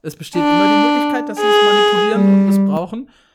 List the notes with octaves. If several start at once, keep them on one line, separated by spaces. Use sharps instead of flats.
D4
G#4
G3